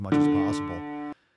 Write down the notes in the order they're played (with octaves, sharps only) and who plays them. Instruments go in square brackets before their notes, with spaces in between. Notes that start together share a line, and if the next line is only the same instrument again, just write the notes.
[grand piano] D3